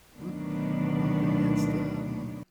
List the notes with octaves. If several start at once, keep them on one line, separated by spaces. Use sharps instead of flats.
D2 B2 D#3 F#3 B3 D4